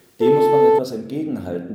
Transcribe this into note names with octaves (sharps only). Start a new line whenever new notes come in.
A4